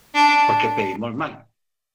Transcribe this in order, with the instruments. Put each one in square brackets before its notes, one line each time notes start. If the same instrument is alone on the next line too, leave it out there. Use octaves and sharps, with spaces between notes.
[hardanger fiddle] D4